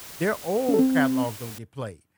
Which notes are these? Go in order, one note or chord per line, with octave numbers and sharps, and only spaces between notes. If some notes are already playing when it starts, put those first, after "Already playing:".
C#4
A4
C4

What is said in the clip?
Their old catalogs don't get played,